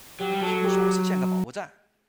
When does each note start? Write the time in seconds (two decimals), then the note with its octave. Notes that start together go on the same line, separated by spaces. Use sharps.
0.19 F#3 G4
0.30 G3
0.41 F#3 A4
0.64 G4